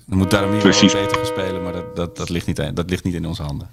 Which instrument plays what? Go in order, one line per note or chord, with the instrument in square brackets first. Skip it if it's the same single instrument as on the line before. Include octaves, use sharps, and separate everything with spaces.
[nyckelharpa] D#4 B4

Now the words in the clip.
Dan moet Daramir wel wat Precies. beter gaan spelen, maar dat, dat, dat, ligt niet, dat ligt niet in onze handen.